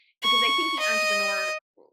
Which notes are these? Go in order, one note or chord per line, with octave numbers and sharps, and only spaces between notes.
C#6
D#5